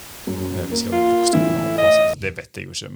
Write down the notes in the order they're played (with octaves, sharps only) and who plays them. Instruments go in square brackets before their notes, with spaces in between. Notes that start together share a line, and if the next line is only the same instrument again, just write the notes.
[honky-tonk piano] F#2
A#3
[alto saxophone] F4
[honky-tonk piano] A2 E3 [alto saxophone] E4
[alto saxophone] D#5